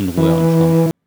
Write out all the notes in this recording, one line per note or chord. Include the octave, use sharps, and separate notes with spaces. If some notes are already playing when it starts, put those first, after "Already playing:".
E3